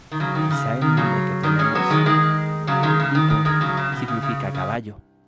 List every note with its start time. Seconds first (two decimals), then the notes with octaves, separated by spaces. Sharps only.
0.12 D#3
0.20 C#3 F#3
0.35 D#3
0.51 C#3
0.81 D#3
0.97 C#3 F#3
1.43 D#3 G#3
1.59 G#3 C#4
1.75 F#3 B3
1.90 D#3 G#3
2.06 D#3 G#3
2.67 C#3 F#3
2.83 D#3 G#3
3.00 C#3
3.15 D#3
3.30 D#3
3.45 D#3 G#3
3.61 C#3 F#3
3.77 C#3
3.92 B2
4.08 C#3
4.23 C#3
4.55 C#3